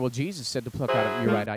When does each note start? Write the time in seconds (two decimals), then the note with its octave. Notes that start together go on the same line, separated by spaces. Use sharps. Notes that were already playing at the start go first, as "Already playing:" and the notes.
0.88 F#3 E4 G#4 C5
1.26 F3 G#3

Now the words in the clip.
Well, Jesus said to pluck out your right eye.